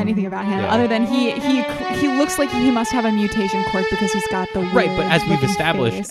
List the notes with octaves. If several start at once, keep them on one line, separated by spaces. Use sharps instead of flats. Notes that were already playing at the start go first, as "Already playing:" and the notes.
Already playing: F#3
G3
C#4
D4
F#4
G#4
A4
A4
G#4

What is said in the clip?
anything about him Yeah. other than he he he looks like he must have a mutation quirk because he's got the Right, but as we've established, face.